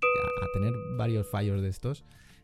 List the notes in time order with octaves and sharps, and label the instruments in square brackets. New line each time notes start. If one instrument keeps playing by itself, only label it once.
[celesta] B4 D#6 D7 E7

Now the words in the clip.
a tener varios fallos de estos,